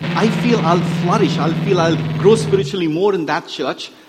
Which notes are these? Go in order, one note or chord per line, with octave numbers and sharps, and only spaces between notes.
D#2 F3